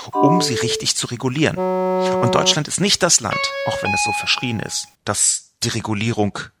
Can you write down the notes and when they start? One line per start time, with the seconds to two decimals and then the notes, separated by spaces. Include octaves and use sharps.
0.13 D4 G4 D#5 F#5 B5 C6
0.38 A4
1.56 F#3
3.32 C#5
3.86 G#5